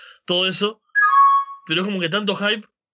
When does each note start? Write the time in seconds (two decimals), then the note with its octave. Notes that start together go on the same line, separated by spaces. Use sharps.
0.95 G#6
1.01 D#6
1.08 C#6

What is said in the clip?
todo eso. Pero es como que tanto hype